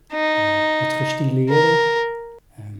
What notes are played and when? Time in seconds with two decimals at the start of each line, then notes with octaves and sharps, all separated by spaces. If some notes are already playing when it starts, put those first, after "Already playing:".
0.13 D#4
1.50 A#4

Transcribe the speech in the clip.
uh, wat gestileerder. Uh,